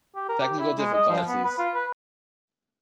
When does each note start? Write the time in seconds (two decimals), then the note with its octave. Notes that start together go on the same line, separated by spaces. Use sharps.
0.16 G4
0.29 A#4
0.41 G4
0.59 E4
0.78 G#3
0.94 D#5
1.09 F3
1.28 B3
1.44 B4
1.59 F4
1.74 B4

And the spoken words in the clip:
Technical difficulties.